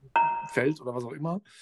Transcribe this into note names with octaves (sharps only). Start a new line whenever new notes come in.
A#5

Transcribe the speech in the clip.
Feld oder was auch immer.